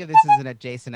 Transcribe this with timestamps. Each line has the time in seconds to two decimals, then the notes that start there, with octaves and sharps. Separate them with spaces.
0.14 A5
0.28 G#5